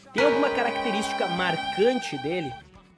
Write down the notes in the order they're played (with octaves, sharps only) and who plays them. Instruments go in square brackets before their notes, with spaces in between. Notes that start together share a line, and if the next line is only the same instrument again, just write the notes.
[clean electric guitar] G#3 C#4 B4 [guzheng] A#4 [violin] G5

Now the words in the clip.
Tem alguma característica marcante dele?